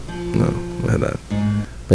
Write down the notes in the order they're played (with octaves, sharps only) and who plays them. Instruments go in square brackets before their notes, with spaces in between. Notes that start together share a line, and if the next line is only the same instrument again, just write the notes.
[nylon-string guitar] F3
G#2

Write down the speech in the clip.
não, verdade. A